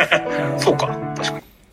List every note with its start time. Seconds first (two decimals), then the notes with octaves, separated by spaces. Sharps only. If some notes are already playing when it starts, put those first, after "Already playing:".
0.11 E3 F#5
0.25 B3 D4 D5
0.41 E3 E5
0.56 B3 D4
0.71 D3 F#5
0.87 A3 E4
1.02 D3 F#5
1.17 A3 E4 G#5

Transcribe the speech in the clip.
えあ。ーそうか。確かに。